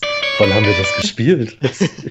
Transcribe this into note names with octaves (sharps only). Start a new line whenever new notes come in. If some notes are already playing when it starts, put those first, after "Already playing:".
D5
C#5
B4
D5
D5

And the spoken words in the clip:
wann haben wir das gespielt?